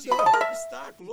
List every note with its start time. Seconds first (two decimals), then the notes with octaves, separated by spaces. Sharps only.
0.12 B5
0.19 D#5
0.26 A5
0.34 A#4
0.41 E5